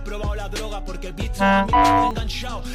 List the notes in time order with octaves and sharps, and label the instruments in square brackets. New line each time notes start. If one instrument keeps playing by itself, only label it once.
[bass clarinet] G3
[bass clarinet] G2 [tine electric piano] F#5 B5